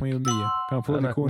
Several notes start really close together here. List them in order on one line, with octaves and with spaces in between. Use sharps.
E6 F#5 C6